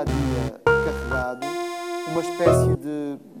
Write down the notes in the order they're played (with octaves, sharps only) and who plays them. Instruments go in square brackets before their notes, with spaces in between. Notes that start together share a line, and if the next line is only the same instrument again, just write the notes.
[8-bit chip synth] D2 C3
[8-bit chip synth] C#2 [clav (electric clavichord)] A#4 [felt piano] F6
[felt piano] F6
[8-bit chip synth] F4
[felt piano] E1 F#4 [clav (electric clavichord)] C#5 D#5 E5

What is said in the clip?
a dia carregado uma espécie de,